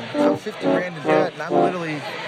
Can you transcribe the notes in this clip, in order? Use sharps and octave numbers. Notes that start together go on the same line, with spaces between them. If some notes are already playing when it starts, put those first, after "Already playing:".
D#3 G3 B3 D4
F#2 D#3 F#3 A3 C#4
C3 D#3 F#3
D2 D3 G3 C4 F4